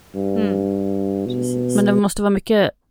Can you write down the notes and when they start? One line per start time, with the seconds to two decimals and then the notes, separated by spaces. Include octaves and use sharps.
0.15 G2
1.26 B2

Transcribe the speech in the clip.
Mm. Precis. Men det måste vara mycket